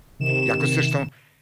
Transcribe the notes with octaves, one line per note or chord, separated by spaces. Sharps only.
C3 D#3 E7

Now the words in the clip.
ja go zresztą